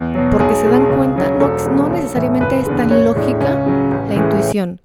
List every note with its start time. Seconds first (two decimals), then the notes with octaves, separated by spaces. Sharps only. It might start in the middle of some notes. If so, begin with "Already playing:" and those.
Already playing: E2
0.15 B2 F#3
0.40 B1 G#4
0.65 B2 G#3
0.90 C#2
1.16 C#3 F#3
1.40 E1 A4
1.65 E2 C#3 G#3
1.91 B1
2.15 A2 E3
2.40 F#1 B4
2.65 E2 D3 G#3
2.91 A1 C#5
3.15 A2 G#3 D4
3.40 C#2 C#4
3.66 C#3 F#3
3.91 A1
4.16 A2 E3 G#3